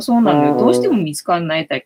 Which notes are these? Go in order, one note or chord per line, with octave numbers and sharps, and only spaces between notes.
D3
B2